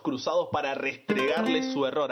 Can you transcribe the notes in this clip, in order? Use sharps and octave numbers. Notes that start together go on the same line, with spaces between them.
G#3
C5
B4
A3
C4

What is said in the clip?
cruzados para restregarles su error,